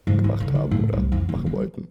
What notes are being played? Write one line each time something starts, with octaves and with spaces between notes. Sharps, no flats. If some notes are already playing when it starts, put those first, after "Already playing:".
G#2
F4
D3
D4
A2
C2
F2
D#1
G3